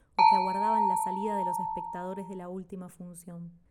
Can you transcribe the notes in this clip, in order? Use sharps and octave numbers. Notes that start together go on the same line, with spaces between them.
A5 A#5